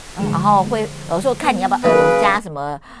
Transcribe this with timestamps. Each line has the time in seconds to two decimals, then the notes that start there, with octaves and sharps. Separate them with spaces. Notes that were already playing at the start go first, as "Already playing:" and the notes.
0.19 D3 F3 G#3
1.44 B3
1.84 C#3 F#3 A#3 D4 B4